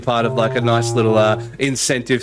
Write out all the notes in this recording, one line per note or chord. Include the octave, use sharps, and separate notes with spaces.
C3
A#2
A#2